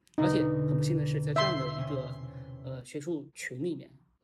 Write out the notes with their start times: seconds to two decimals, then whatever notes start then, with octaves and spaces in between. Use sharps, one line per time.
0.18 E2 B2 D3 D#4
1.36 E5 C6 G6
1.78 C3 C#4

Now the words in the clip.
而且很不幸的是，在这样的一个呃，学术群里面，